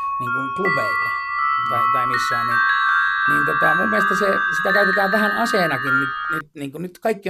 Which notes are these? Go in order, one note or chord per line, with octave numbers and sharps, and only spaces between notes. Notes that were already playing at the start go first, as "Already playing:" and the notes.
Already playing: C#6
F6
D6 B6
D6
E6
C#6
F#6 A#6
G#6
D6 G6
G#6
F6 G6
D6
G6 G#6
D#6 G6
D6 G6
G#6
A6
F#6 A#6
A#6
D#6 A6
D#6
F6
F6